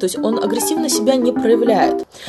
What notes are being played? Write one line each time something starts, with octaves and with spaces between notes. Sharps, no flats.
D4
G4 B5
D4 A#5
A5
G4 G#5
B3 G5
E4 G#4
B3
E4 G#4
C4
E4 G4
C4
E4 G4 F5